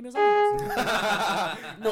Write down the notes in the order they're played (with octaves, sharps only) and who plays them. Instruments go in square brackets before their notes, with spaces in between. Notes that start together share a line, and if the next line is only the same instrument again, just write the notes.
[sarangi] G#4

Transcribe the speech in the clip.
e meus amigos. Pô,